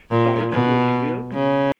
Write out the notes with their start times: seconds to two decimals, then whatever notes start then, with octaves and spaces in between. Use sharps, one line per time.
0.11 A#2
0.52 B2
1.34 C#3